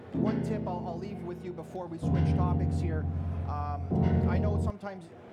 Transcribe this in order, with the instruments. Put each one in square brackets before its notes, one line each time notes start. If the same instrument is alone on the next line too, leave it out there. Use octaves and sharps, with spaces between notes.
[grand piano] E2 C3 E3 A3
F1 D#2 C#3
F1 D#2 D#3 F#3 A3